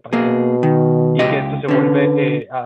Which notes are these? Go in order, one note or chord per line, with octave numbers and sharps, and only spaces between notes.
B2 A#3 G#4
D#3
C#2 G4 D#5
D3 C#4 B4